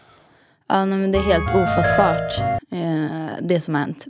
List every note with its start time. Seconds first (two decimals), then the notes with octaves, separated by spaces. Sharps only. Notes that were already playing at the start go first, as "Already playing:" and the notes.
1.14 D#2 G3 G#4 C#6
1.46 A2 F5 F#5
1.66 G1 A3 D#5
1.83 A1 A#4 D5 E5
2.37 G#2 C3 F#4 F5